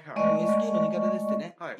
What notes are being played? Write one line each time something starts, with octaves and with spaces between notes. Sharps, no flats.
G#3 A3 D5 D#5 C#6